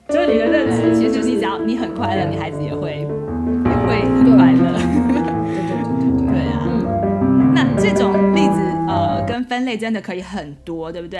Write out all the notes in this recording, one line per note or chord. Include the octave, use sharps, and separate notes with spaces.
D4
A3
E4
A#2
E4
A3
A3
A3
E4
E4
G2
D3
D3
D3
D3
D3
A3
E2
A3
A#1
A#1
C4
C3
F3
F3
E2
A#3
E3
A2
E3
A#3
C3
E1
D2
A#3
F3
G2
G3
C3
D2
A#2
G3
G3
G3
E3
E3
E3
G2
A1